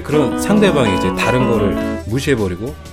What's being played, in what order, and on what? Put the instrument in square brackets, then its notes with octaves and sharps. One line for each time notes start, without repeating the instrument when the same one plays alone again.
[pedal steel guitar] B3 [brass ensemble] D#4
[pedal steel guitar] B3
[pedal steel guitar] E3 [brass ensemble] C#4
[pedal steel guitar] A3
B4
F#3
[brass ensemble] C#4 [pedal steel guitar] B4
[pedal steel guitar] G#3
[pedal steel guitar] A3 [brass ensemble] C#4
[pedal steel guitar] E4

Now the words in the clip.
그런 상대방이 이제 다른 거를 무시해버리고